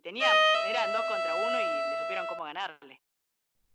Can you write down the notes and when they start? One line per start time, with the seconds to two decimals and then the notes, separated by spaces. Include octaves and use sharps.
0.21 D#5
0.54 E5